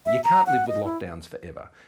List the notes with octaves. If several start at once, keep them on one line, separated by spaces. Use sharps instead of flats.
E5
A#5
F#5
D#5
E4